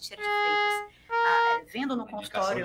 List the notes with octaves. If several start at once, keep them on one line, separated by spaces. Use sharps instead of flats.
G#4
A#4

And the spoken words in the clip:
Teixeira de Freitas. Ah, vendo no consultório.